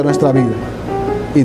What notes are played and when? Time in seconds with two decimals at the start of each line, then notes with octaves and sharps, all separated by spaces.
0.09 C#3 F#3 F#4
0.36 F#4
0.88 G4
1.08 G#4